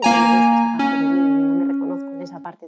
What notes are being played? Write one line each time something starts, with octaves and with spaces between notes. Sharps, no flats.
A#3 G#5 A#5
C#4